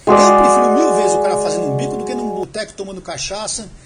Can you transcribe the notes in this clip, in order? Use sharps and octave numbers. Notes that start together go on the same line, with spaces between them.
G#3 F#4 G#4 D5